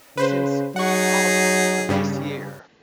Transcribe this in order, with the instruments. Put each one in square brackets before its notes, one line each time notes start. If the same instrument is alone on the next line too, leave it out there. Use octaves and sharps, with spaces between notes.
[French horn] C#3 [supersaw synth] B4 C5
[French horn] F#3 [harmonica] D#4 G#4 [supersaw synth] F#5 C#6
[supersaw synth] G2 C#3 G3